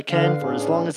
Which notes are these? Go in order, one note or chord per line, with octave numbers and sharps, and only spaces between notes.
D3 B3 F5
A2 B3 C#4 D4 G#4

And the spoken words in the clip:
can for as long as